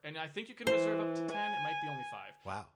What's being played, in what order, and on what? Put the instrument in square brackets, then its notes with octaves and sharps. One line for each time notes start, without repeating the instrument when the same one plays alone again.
[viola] E3 [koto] C5
[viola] G#5